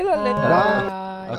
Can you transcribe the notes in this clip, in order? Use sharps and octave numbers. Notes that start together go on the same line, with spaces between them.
G#3
C#5
G3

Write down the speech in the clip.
إلى اللقاء.